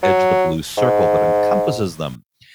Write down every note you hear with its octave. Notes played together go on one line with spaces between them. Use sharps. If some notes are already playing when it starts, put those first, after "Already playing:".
F#3
G#2